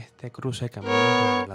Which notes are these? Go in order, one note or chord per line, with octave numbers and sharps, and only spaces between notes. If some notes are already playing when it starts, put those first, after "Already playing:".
B3 A#4 C#5